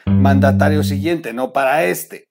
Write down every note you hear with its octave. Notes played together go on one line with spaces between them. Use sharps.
G2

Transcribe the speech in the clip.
mandatario siguiente, no para este.